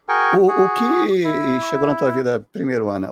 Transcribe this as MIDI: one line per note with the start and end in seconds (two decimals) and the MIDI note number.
0.09 0.34 66
0.09 0.34 68
0.09 0.34 70
0.09 0.34 79
0.09 0.34 80
0.09 0.34 85
0.48 1.03 66
0.48 1.03 68
1.24 2.19 64